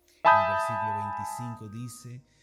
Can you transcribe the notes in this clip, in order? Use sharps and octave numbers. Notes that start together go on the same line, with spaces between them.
E5 G#5 A5 B5 D#6 G6